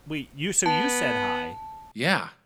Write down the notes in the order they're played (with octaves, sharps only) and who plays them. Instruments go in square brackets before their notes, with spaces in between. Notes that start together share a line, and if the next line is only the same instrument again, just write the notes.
[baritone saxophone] B3 [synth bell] A5